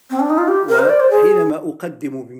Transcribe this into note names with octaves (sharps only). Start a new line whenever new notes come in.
C4
D4
D#4
F4
G4
A#4
C5
D5
C5
G#4